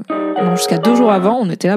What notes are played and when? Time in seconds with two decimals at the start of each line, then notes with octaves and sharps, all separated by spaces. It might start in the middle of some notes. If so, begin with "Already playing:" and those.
0.10 G3 D#4
0.36 G#4 A#4 C#5 F#5
0.83 C3 F#3 G#4 D5
1.09 F2 B2 A3 E5